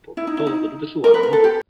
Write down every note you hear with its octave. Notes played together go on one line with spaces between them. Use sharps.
E4
D#4
E4
D#4
A#4
B4
A#4
A4
G4